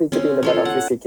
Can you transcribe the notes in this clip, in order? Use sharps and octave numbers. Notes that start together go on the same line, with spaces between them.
C4 C#4
F4 A4 C#5
F#5